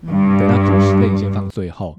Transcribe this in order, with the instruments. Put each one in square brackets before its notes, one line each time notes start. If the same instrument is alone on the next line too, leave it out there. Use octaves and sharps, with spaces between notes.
[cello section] G2